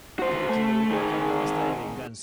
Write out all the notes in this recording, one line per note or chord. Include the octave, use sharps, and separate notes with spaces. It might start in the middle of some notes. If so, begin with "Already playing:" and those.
F#4 C5
A3
D#3 G#4